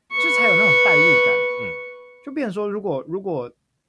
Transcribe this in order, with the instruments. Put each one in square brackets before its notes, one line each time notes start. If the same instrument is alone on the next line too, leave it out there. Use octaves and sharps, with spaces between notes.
[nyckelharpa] B4 C#6